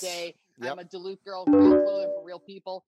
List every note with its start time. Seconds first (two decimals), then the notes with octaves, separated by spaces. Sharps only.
1.47 D4
1.53 B4
1.59 D4
1.65 F#4
1.71 D5